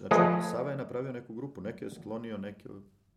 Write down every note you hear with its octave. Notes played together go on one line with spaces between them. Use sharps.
F3 A3 G#4 B4 D#5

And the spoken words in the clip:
Znači, na- Sava je napravio neku grupu, neke je sklonio, neke...